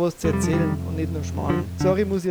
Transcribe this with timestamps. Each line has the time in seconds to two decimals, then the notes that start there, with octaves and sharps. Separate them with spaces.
0.24 F2 G#3
0.29 C3 G3
0.43 F3
0.53 D#3 G3
1.49 D3 F3
1.81 D3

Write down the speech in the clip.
was zu erzählen und nicht nur Schmarrn. Sorry, muss ich